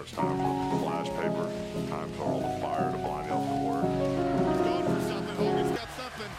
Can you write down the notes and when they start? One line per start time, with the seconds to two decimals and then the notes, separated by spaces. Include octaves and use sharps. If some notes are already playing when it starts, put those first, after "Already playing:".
0.19 C#3 F#3 A#5
0.39 F#5
0.45 G#5
0.70 C3 F3 G#3 A#5
0.88 G#5
1.05 C#5
1.23 C3 F3 G#3 D#5
1.74 C3 F3 G#3
2.22 F5
2.26 C3 D#3 F#3 D#5
2.44 F#5
2.62 F5
2.72 F5
2.78 C3 F#3 F#5
3.04 G#5
3.30 C#3 G#3 F#5
3.47 F5
3.66 F5
3.82 C#3 F#3 D#5
4.00 C#5
4.17 F4
4.34 C3 F#3 F4
4.47 D#4
4.60 F4
4.86 C3 F3 G#3
5.38 C#3 F3 G#3 G#4
5.45 F#4
5.54 F4